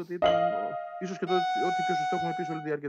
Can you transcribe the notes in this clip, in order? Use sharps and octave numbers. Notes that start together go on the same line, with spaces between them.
D#5 F5 F#7
F#5